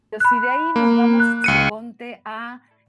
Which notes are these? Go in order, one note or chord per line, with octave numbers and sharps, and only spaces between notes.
B5 F#6
A#3
F#6
C#2 C#7 D#7